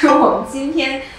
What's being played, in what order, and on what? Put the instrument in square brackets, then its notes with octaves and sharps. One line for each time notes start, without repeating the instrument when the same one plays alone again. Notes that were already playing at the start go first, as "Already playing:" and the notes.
[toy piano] C5 D5 A5 A#5 C#6 D6